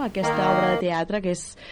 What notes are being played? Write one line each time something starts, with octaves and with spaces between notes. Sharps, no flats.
D#3 A#3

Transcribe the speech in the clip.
aquesta obra de teatre que és